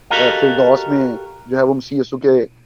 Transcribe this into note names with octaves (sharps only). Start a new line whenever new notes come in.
F#4 G4 A4 A#4 D#5 F5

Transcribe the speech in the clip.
फिरदौस में जो है वो मसीह यसु के